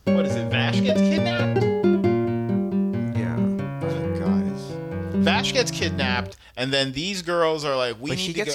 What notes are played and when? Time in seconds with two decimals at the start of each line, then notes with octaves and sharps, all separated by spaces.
0.07 G3 C#5
0.29 A#2
0.51 A#2
0.73 G3
0.89 D#5
0.95 G3 D5
1.18 A#2 D5
1.39 A#2 C#5
1.56 G4
1.61 G3 G#4
1.83 G3 F4
1.93 E4
2.04 A#2 F4
2.27 A#2
2.49 G3
2.71 G3
2.93 A#2
3.15 A#2
3.37 G3
3.59 C#3
3.81 E3
4.03 F#2
4.26 G3
4.47 C#3
4.69 E3
4.91 F#2
5.14 G3
5.35 C#3
5.58 E3
5.80 F#2
6.01 G3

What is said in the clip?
What is it? Vash gets kidnapped? Yeah, by the guys. Vash gets kidnapped, and then these girls are like, "We But need she to gets